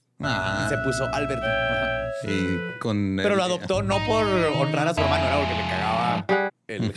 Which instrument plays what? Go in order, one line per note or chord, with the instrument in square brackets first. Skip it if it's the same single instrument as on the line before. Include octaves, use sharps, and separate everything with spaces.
[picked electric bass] B1 A#2 C#4 [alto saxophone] E5 [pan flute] F#6
[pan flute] C#5 [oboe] G5
[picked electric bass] F3 [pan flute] A4 [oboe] B4
[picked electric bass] A#1 G#2
[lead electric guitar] D#4
[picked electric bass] C3 D#3
[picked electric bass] F2 B3 [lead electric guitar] F3 G#3 [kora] E4
[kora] G3 G#4 F#5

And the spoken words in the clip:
Ah, y se puso Albert. Ajá. y con Pero el- lo adoptó no por honrar a su hermano, era porque le cagaba el